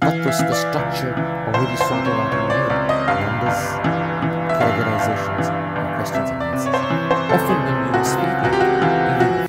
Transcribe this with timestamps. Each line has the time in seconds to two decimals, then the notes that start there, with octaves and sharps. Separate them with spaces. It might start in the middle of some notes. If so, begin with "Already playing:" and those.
0.02 E3 F5
0.28 E5
0.39 E3
0.52 D5
0.78 C#2
1.17 E3
1.54 C#2 C5
1.81 C5
1.92 C3
2.06 C#5
2.31 C#2 C#5
2.50 D5
2.70 C#2 D5
2.89 D#5
3.08 G2 F5
3.46 G1
3.84 E3
4.22 E3
4.49 E5
4.60 G2 F5
4.99 G1
5.38 E3
5.76 G1
6.14 C3 E5
6.40 D5
6.53 C3
6.66 C#5
6.74 C5
6.82 C#5
6.90 E3
7.11 C5
7.29 C#2 A4
7.49 G#4
7.67 C3
7.94 F#4
8.06 C#2
8.18 F4
8.43 C#2 F#4
8.53 G4
8.60 F#4
8.82 E3 F4
9.20 F3 F#4